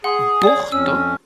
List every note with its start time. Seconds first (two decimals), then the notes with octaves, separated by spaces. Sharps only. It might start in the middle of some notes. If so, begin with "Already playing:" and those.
0.04 G#4 F#5 C6
0.43 C#5 D5
0.72 F2 C#4 E6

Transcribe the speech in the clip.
bortom